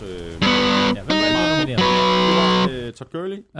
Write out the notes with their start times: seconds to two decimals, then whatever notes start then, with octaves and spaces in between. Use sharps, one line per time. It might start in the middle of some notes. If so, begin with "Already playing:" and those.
0.42 G2 B3
1.10 D#4
1.78 F#3 B4